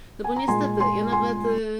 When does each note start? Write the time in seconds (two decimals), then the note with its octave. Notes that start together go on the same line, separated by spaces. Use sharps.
0.24 G#5
0.36 A#5
0.48 A#2 G#3 G#5 C6
0.80 G#5 C6
1.12 G#5 C6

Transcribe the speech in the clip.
No bo niestety, ja nawet